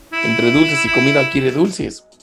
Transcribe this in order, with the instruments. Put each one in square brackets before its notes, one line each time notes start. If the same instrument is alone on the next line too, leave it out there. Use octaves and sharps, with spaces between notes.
[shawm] E4
E4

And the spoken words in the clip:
entre dulces y comida, quiere dulces.